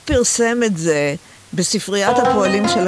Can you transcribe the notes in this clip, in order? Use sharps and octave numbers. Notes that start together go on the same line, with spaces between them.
B3
C4
D#5
F4